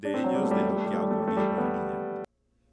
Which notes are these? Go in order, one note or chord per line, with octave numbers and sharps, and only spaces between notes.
D4
C4
F#3
G3
A3
G3
A3
G3
A3
G3
A3
G3
A3
G3
A3
G3
B3